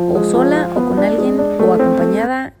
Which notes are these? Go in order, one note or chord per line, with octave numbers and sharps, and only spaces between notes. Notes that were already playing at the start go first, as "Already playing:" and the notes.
Already playing: F3
G#3
F3
F4
B3
D4
G#3
D4
A3
C4
A3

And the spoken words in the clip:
o sola o con alguien o acompañada